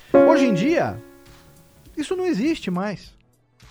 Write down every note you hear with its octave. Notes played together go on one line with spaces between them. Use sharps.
C#4 F4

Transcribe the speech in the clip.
Hoje em dia, isso não existe mais.